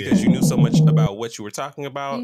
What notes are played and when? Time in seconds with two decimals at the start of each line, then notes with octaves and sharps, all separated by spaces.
0.11 F#3
0.27 E3
0.42 D#3
0.58 D3
0.74 D#3